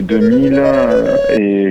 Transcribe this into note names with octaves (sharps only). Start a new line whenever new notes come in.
A#4
A#4
B4
B4
C#5
D#5
C#5
B4
C#5